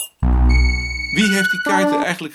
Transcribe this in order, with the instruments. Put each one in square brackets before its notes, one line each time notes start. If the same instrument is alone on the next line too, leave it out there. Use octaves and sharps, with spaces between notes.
[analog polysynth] B1
C#7
F#6
D4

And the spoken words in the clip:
Wie heeft die kaarten eigenlijk